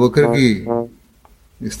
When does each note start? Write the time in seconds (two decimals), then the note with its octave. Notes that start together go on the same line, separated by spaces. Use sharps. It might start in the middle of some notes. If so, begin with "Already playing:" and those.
0.21 A#2
0.67 A#2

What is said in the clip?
Bakr की इस